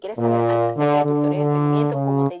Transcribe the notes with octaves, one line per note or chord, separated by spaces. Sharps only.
A#2
D3
D3
D3
C#3